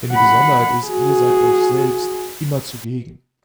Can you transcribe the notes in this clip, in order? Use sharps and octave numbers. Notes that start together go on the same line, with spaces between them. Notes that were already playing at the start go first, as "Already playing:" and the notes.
F#5 B5
F#4 G#4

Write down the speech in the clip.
Denn die Besonderheit ist, ihr seid euch selbst immer zugegen.